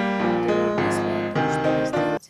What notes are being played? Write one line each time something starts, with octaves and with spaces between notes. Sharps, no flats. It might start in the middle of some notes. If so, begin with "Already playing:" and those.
Already playing: G3 A#3
A#1 A#2 F3
G#3
G#1 G#2 F3
D2 C3 D#3
C4 D#4
D#3 D4 F4